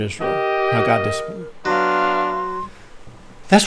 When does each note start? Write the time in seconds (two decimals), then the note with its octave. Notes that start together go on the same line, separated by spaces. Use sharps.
0.21 G4 A#4 D#5
1.65 F#3 B3 D4 F5 C6